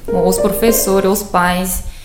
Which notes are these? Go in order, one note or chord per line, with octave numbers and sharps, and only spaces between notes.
A#4
D5
C5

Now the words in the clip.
os professores, os pais,